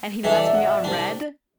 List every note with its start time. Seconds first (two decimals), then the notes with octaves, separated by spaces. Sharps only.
0.24 E3 G3 D4 A4 E5
0.34 D5
0.44 E5
0.54 F#5
0.64 E5
0.74 D5
0.84 C2 C3 G3 D4